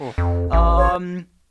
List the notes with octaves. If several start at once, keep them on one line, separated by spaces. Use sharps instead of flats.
F2
A1
C#5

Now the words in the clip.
Oh. Um,